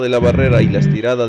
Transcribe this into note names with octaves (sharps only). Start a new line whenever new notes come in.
F2 A2 D#3
B1 F2 G#2
F1 G#2 B2 D3
F3 G#3
D3 G3